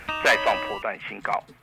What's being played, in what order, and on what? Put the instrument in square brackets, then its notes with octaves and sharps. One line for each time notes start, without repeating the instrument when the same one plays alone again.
[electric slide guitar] D#4 [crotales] D6 E7 F7
[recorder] C#5 [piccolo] B5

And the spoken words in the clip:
再创破断新高。